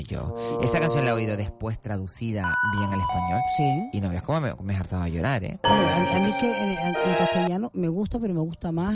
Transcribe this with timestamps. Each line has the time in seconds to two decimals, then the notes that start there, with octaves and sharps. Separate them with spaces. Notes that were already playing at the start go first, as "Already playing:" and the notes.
0.25 A#2
2.44 B5 F#6
2.78 B5
3.09 F#5
5.64 C#3 A#3 C#4 C5 G5 A#5
6.94 F4 A#4 D#5 E5 G#5 A#5